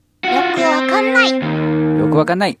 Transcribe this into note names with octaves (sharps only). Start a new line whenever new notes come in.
F4 F#4
C4
D#2